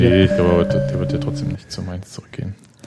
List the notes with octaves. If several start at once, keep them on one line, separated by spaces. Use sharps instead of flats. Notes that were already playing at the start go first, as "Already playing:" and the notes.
Already playing: D4
D5
G3 D5
C#5
C#3 C#5
D4